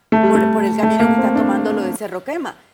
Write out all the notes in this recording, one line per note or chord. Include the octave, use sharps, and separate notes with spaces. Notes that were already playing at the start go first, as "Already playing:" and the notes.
A3
G3
A3
A3
A#3
C4
D4